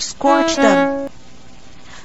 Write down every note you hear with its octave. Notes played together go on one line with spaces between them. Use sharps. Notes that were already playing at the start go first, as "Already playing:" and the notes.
E4
C#4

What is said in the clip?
scorch them.